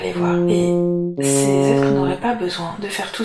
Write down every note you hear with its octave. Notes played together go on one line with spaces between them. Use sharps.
F3
C#3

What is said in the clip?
les voir. Et ces êtres n'auraient pas besoin de faire tout